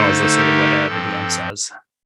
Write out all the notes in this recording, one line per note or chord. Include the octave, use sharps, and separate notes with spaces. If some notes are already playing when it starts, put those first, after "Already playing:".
Already playing: D3 A3 D#4 A4 C5
G4 A#4
G2 F3 C4 A4